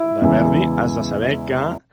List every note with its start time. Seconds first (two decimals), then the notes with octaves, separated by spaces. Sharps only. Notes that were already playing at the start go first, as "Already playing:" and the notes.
Already playing: E4
0.22 E2 C#3 E3 G#3 C#4